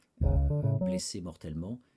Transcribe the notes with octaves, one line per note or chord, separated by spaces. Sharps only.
D#1 G#1 G#2 C#3
C#2
D3
A2 C#3
F#3